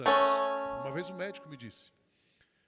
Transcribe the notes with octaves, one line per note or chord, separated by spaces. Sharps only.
A3 C#4